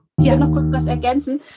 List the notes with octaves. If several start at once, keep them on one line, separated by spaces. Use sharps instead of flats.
D#2